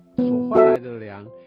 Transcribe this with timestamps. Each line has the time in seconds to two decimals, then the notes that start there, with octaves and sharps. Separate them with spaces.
0.18 B3
0.55 F#4 A4 E5